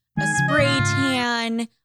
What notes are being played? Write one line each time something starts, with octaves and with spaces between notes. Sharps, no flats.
D#3 G#3 G#5
C#3 F3 G#5
D#5
A#2 D#3
F4
G#2 C#3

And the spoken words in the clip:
a spray tan,